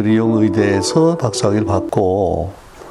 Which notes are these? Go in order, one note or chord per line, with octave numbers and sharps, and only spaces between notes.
E4
D4
E4
F#4
A4
B4
B4
G4
F#4
E4
D4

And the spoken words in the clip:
리용 의대에서 박사학위를 받고